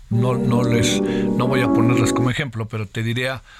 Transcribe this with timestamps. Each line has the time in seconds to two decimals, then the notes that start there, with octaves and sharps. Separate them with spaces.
0.13 G3
0.32 A#3
0.51 D4
0.69 B2
0.88 G3
1.07 A#3
1.26 G#3
1.45 C#4
1.64 E4
1.83 B2
2.02 G#3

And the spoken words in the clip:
No, no les, no voy a ponerlas como ejemplo, pero te diría,